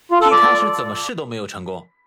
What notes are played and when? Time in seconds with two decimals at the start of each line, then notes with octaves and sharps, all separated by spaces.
0.11 F4
0.21 A4
0.31 D5